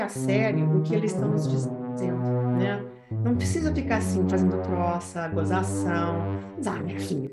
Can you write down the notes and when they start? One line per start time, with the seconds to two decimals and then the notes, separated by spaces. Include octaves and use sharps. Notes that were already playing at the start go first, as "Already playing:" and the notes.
0.15 C3
0.52 D#3
0.90 E3
1.07 F#3
1.18 C3
1.26 D#3
1.45 C3
1.63 B2
3.11 A2
3.35 F#2
3.60 E2
3.85 F#2
5.32 G2
6.72 A2
6.80 G2